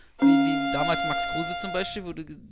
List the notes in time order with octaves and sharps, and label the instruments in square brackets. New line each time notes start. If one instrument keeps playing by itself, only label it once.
[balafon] C#4 [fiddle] F5